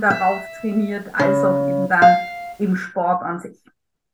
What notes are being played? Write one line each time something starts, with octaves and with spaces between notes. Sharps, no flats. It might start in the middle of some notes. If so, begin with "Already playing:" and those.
E5
C#3
F5